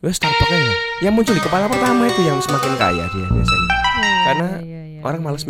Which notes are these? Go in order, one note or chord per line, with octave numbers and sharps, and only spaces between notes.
A#4 A#5
D#4
D3
G3
G3
F#4
B3
C4
E6
A#1
E6
G5
B5
A#5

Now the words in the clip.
Wes Starbucks aja. Yang muncul di kepala pertama itu yang semakin kaya dia biasanya. Iya, iya, Karena iya, iya, orang iya, malas iya.